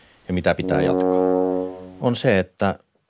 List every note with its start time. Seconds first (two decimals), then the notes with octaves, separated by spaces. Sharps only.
0.61 F#2